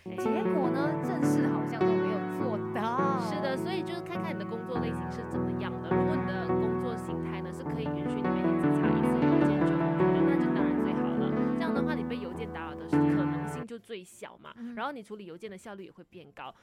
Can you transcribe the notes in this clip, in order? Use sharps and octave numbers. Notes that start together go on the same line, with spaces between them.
A2 F#3
F#4
A3 A4
F#3 F#4
A2 E3 F#3 E4
E4
D3 D4
B3
A2 D3 F#3 D4
A2 F#3 F#4
A2 E3
A2 E3 F#3 F#4
A2 E3
A2 E3 F#3 F#4
E2 B2 F#3
E2 B2 F#3
E2 B2 F#3 F#4
E2 B2 F#3 F#4
E2 E3
E2 D3 E3 D4
D3 D4
B3
E2 E3 F#3 F#4
E3 E4
D3 D4
E2 E3 A3
B3
D3 D4
E4
D2 D3 F#3 D4
E3 E4
E3 E4
D2 D3 F#3 F#4
E3 E4
B3
D2 D3 F#3 D4
A3
B3
D2 D3 F#3 A3
A3
B3
A3
E2 E3 B3
E2 E3
E2 D3 E3 D4